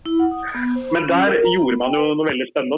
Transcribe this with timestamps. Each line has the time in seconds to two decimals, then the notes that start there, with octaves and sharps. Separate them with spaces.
0.06 E4
0.19 F#5
0.31 D#6
0.55 B3
0.76 C5
0.90 B5
1.06 C#4
1.27 A#4
1.45 A#5
1.62 B3
1.82 G5
1.97 B4